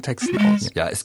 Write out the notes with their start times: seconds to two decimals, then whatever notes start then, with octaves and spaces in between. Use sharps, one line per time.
0.21 B3
0.27 F4
0.32 F#4
0.38 G#3